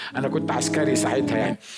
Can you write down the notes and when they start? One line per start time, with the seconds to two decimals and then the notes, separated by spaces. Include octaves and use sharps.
0.13 G#2 E3 C#4
0.64 D#4
1.16 F2 C3 E3 D4